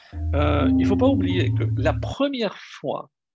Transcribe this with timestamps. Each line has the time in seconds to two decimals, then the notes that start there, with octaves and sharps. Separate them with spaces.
0.13 E2
0.35 A2
0.59 C4
0.83 G2
1.06 C#4
1.30 A2
1.54 A2
1.77 D2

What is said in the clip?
euh, il ne faut pas oublier que la première fois